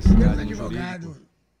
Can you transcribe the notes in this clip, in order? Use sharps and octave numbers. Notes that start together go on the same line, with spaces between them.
G3
A#3
E3
D4